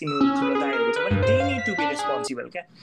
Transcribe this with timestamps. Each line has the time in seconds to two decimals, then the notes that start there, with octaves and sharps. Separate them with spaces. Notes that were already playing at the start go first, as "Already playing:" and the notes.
0.07 E6
0.21 C#4
0.42 B4
0.55 G#4
0.73 A#4
0.96 B4
1.10 G2
1.23 C5
1.40 F5
1.58 B6
1.78 D4
1.99 G#4